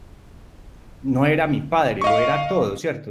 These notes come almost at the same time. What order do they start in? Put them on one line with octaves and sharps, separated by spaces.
C#6 D#5 F5